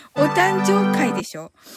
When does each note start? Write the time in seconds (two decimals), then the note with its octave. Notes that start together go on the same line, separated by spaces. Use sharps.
0.16 D3 G3 B3 A5
0.58 G5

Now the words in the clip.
お誕生会でしょ？